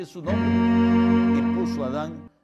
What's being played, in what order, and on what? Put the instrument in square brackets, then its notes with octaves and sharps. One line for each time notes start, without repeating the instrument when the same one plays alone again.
[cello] F#2 A#3